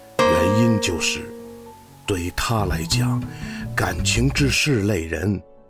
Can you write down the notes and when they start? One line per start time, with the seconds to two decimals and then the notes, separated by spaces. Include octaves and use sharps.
0.19 A#3 C5
2.59 D2
2.71 E3
2.91 B2
3.22 D#3
3.42 A3
3.61 A#1
3.82 D#1
3.99 G2
4.16 A#1
4.38 C2